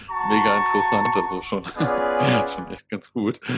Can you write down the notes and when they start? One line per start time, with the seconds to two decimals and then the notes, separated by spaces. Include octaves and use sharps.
0.10 F#4 A5 A#5 C#6
1.77 B3 C#4 F4 G#4 B4 D5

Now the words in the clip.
mega interessant, also schon, schon echt ganz gut.